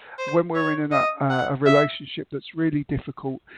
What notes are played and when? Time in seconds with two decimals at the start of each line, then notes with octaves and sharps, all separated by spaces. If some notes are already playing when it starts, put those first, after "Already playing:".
0.19 C5
0.56 C#5
0.92 D#5
1.30 F#5
1.66 E5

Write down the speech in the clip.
When we're in a, a relationship that's really difficult,